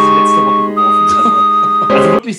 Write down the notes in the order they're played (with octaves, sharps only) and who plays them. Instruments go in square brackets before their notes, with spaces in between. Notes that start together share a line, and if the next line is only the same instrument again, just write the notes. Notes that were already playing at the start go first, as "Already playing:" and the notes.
Already playing: [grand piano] G#3 D#4 G4 [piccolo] C#6
[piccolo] D#6
[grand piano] G#3 C#4 G4 C5